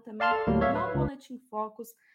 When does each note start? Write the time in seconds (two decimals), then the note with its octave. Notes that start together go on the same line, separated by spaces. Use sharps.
0.20 D5 F5 A5 C6 F6
0.31 A4
0.47 D2 A2 F#3 G3 A#3
0.61 C#5 E5 F5
0.75 B4
0.95 C#2